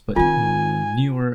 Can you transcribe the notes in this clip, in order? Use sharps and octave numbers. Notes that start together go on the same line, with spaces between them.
D#3 C4 F4 G#5